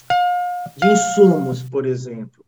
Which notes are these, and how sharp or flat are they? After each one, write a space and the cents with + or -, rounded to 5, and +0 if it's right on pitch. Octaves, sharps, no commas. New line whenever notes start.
F5 +35
F5 +15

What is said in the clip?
de insumos, por exemplo.